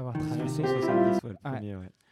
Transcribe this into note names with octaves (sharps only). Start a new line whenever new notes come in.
D#3
C3
C4 G4
E4
G3 F4